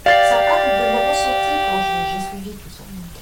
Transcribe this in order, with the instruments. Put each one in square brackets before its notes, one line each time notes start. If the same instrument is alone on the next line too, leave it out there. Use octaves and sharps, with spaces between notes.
[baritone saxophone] G4 [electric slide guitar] D5 [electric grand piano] F5 A6 C7